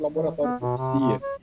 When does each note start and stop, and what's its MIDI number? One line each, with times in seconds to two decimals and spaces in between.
0.13 0.31 52
0.44 0.55 59
0.61 0.75 47
0.77 0.95 48
0.99 1.14 48
1.22 1.34 73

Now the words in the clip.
o laboratório propicia.